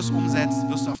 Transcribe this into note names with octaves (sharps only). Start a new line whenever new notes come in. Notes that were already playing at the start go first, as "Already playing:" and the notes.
Already playing: A#2
C#4
C3